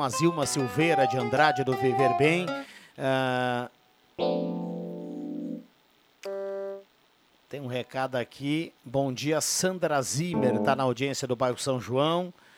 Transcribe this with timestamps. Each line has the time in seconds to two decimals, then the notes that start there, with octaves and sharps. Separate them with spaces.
0.13 C5
0.43 B2
0.59 B3
0.81 G4
1.01 D#5
1.20 G#4
1.37 F#5
1.72 G4
1.99 F4
2.24 D3
2.47 C#4
4.19 F3 A3 B3 C4 D4
6.25 G3
10.34 G#2 A3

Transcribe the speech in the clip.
A Zilma Silveira de Andrade, do Viver Bem. Ah, Tem um recado aqui. Bom dia, Sandra Zimmer, está na audiência do bairro São João.